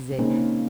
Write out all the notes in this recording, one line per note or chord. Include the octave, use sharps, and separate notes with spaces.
C4
C#3 G#3 A#3 C#4 D#4 G#4 C5